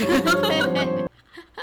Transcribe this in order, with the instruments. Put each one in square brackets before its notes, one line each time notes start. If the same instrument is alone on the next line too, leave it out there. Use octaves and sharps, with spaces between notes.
[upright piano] G2 C#5
F3
G2 C#5
G#1
F3 C5
C5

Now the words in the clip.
对，